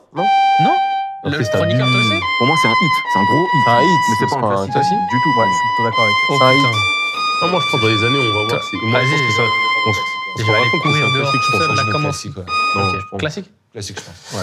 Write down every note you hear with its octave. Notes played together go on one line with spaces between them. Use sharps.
G5
D#5
D6
C6
B5
B5
G#5
B5
C6
C6
D6
D#6
D6
C6
C6
D6
D#6
D#6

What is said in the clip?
Non. Non? Le Après, c'est chroniqueur, toi aussi? Pour moi, c'est un hit. C'est un gros hit. C'est un hit, Mais c'est pas un classique du tout. Ouais, je suis plutôt d'accord avec eux. Oh C'est un putain. hit. Non, moi, je pense que dans les années, on va voir. Si- Moi, je pense que c'est un. On se on se vais rend aller compte que c'est courir un dehors classique, je pense. Je mets classique, ouais. Non, Ok. je. Classique Classique, je pense.